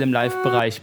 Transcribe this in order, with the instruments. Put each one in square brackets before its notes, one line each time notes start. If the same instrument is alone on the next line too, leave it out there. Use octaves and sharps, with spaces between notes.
[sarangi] F#4